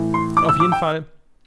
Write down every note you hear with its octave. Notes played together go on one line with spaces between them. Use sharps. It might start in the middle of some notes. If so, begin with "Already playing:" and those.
Already playing: A2 E3
C6
D6
E6
D6
G5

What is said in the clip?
Auf jeden Fall